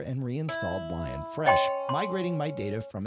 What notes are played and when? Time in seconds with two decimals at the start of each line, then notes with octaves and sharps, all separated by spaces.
0.49 E4
1.46 C#4 D#5 G5 C6
1.89 C6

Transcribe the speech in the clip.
and reinstalled Lion Fresh, migrating my data from